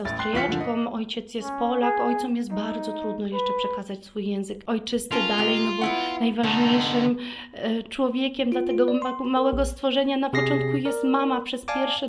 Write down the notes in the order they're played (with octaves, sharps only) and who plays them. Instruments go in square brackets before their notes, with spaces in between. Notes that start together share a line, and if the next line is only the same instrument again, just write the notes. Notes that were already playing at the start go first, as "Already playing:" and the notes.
[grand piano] A1 A2 A6
G5 C6 F#6 C7
C2 E3 F4 F5 B6 C#7
G2 A#2 D3 F3
D#5
[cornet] C#4
G#4
D#4
B4
[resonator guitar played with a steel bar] C#4 A#4 A5 [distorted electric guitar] F4
[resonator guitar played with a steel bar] C3 G#3 G4
B3 E4 F#5
[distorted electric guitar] D3 D#4 [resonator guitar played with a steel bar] A3
[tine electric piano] F4
F4
D5
C6
A#4
A#1
C3 G#4 A#6 C7
A#4 D5
D5 F5 G#5 A5 D6